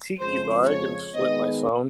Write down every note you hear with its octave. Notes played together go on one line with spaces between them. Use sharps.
F2 C#3 F3 G#3 C5
C#5
D#3 G#3 B3 D#5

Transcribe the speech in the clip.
tiki bar. I can flip my phone